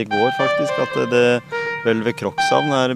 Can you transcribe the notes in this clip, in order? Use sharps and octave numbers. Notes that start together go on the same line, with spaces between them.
G5
D5
C5
A#4
G5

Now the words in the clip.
i går faktisk, at det, det vel ved Krokshavn er